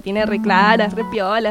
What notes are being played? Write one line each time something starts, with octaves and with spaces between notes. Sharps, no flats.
A3
F#3
A#5
B4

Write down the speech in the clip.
tiene re clara, es re piola,